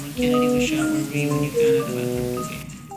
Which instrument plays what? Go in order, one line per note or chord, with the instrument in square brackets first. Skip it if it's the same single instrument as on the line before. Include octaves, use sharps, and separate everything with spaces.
[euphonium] B3
D#4
D3
A#4
B2